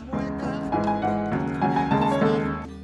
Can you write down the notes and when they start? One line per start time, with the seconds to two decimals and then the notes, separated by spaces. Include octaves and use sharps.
0.13 E2 C#3 G#3
0.42 E2 C#3 G#3
0.72 G#2 E3 G#3 G#5
0.87 G#5
1.02 G#2 E3 G#3 F#5
1.32 D#2 C#3 F#3
1.62 D#2 C#3 F#3 G#5
1.76 G#5
1.91 D#2 C#3 G#3 A5
2.01 A5
2.11 C#5
2.21 D#2 C#3 G#3 A4